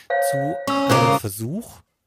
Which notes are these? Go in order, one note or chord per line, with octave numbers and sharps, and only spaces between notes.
C5 C#5 F5
C#4 C#6 E6
C#3 F4 A#4 C5 D6